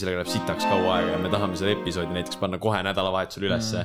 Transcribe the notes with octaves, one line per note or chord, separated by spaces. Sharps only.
F3 C4 D#4
A3 C4 D#4 A5
D#3 A3 C#4 D#5
A3 D#4 C#5
F#3 A#3 D#4 C5
F#3 C4 D#4